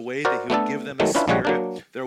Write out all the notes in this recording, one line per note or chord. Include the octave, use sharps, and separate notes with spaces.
F#4 A#4 C5 D5
A3 B3 D4 A4
D#3 F#3 G#3 A3
C#4 D4 E4 F4 B4
A#1 F3 G3 G#3 C#5 F#5
F#3 A#3 D4